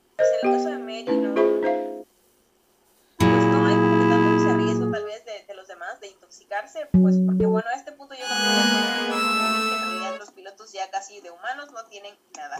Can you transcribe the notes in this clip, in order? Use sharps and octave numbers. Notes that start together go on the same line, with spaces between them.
A#4 C5 D#5
B3 G4 G5
A3 C#4 D#4 E4 B4
F4 G#4 C5 E5 B5 C#6
D#4 C5 E5 F5
A#2 F#3 E4 G#4
F#3
A4
G#3 A#3 B3 G#5 F#6
A3 E6
C#5